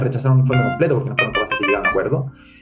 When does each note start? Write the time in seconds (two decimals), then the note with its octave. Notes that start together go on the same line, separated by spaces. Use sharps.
0.53 F5
1.19 D#5
1.35 D5
1.52 C5
1.63 D5
1.68 C5
1.85 D5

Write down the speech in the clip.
rechazaron un informe completo porque no fueron capaces de llegar a un acuerdo.